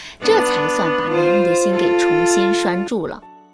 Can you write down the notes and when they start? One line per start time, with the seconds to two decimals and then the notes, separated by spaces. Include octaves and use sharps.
0.21 B3 D4
1.10 F4 C5
1.70 F4 A4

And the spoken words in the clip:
这才算把男人的心给重新拴住了。